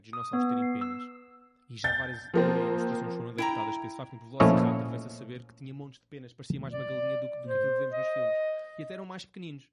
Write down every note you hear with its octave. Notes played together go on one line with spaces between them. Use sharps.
D#6
B3
C7
E6
G6 A6
F3 A#3 C4
E4 G5 A#5
A#2 F3 A3 C#4 E4 D#5
D5
C5
D#5